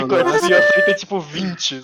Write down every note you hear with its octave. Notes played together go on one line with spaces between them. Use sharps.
C5
F4
A4
F4
D5